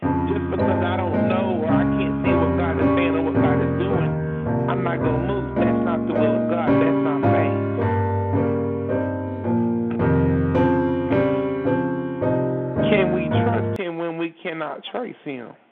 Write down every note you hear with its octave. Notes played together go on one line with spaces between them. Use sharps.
F2 C#3 F3
G2 F3 G#3 C4
A#2 G#3 C4
C#2 C#3 G#3 C#4
F2 C#3 G3 C#4
C#3 G3 C#4
F2 C3 G3 A#3 C#4
D#2 D#3 A#3
C2 C3 F3 A#3
C#2 C3 G3
A#2 G#3 C#4 F4
A#2 G#3 D#4
C#3 G3 C#4
G#2 G3 C#4 F4
G2 G3 A#3
C#3 G3 A#3
G2 G3 C4 D#4
A#2 F3 A#3
F2 C3 D#3
C#3 F3 C4
C#3 G3 C4
C#3 F3 C4
C2 C3 F3 C4 D#4
D#2 C#3 G#3 D#4
G#2 F3 A#3 F4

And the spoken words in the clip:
just because I don't know or I can't see what God is saying or what God is doing, I'm not going to move. That's not the will of God. That's not faith. Mm. Can we trust him when we cannot trace him?